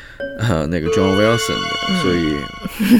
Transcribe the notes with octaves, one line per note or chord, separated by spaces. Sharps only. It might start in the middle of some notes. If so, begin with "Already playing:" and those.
C#5
A4 F5 C#6 F#6